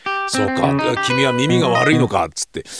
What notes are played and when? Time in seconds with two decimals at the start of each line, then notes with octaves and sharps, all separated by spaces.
0.06 G4
0.35 C4
0.48 C4
0.63 C#3
0.79 D#4
0.97 G4
1.10 B4
1.49 B2
1.62 F#3
1.75 D#5
1.92 B2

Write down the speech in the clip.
そうか。君は耳が悪いのかっつって。